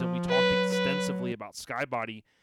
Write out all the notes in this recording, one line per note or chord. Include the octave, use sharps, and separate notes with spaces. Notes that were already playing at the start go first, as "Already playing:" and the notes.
Already playing: F3
F#3 B4
B4